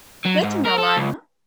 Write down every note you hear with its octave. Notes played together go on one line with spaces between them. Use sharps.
F#3
G#2
A#4
A4
C#2